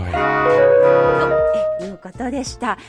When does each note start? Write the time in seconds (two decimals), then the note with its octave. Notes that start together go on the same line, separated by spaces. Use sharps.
0.13 C#3 G#3 D#4 F#4 F5
0.45 B4
0.58 C#5
0.70 B4
0.77 C#3 F3 B3 D#4
1.09 A#4
1.31 D#5